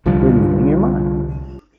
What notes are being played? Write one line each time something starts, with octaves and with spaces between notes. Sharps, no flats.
C2 D3 F3 G3